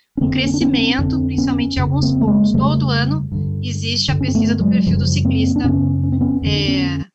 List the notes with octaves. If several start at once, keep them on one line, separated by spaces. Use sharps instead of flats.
C#4
F2 D3 A#3 C4
C#4
D4
B3 C#4
C4 D4
F2 D3 C4 D4
B3 C#4
F2 C#3
A#3 C4
A3
G#3 A#3
F2 C#3 G3 A3
G2 D3
G2 D3
C#4
C4
A3 B3
F#3 G#3
F#2 C#3 F3 G3
A#3 C4
D4
F#2 C#3 B3 C#4
C#4
C4
B3 C#4
F2 D3
D4
B3 C#4